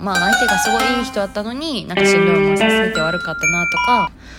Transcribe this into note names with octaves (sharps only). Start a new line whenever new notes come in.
G5
F#5
G#5
G5
C4
G3
A3
F6
D7
B5